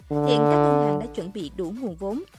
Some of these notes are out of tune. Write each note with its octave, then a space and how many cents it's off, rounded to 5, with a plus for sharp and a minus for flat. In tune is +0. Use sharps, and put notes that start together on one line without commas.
D3 +0